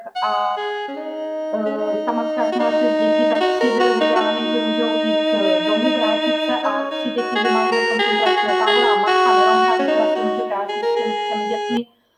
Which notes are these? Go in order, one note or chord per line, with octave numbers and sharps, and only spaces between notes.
F#5
G#4
C#4
D#4
C#4
D#4
F#4
D#4
D#4
F#4
A#4
F#4
D#4
F#4
D#4
C#4
D#4
F#4
G#4
F#4
A#4
G#4
F#4
G#4
F#4
G#4
F#4
C#4
D#4
F#4
G#4
A#4
G#4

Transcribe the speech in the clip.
a Eh, ta matka, jak měla šest dětí, tak tři byly vybrány, že můžou jít eh, domů, vrátit se a tři děti, že mají do koncentračního tábora a matka Neronka, že teda se může vrátit s těmi třemi dětmi.